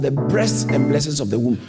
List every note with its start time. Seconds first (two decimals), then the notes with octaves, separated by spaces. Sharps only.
0.17 B2 A3 D4
0.69 B2 A3 D4 C7